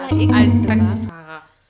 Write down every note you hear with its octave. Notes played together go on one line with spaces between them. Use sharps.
G2 D#4
B3
G2 A#3
G2 A3